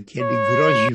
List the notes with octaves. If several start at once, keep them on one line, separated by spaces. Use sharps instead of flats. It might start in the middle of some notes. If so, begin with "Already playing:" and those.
C#5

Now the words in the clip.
kiedy grozi